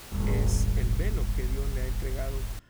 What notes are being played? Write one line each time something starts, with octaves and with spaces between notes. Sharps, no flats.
D#1 G#1